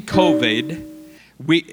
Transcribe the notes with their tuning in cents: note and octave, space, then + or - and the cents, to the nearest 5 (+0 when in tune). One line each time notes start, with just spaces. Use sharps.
D#4 +0 F#4 +25 D5 -10